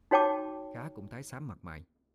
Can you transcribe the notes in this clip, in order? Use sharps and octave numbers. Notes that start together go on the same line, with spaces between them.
D#4 F#4 C#5 G5 A5 D6